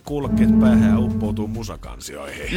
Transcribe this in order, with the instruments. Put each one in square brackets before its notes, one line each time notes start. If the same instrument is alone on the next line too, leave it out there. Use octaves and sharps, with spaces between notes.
[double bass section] A#1 G2 G#3 A3